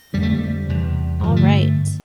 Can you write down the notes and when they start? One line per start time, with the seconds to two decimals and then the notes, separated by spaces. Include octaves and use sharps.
0.13 F2 D3 G3
0.23 A3
0.33 G3
0.68 E2 C3
1.23 G2 D3 F3
1.36 A3